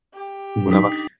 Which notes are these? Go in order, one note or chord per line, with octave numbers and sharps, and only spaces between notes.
G4
D4 D#4 D#6 B6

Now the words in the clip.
Oder mhm. was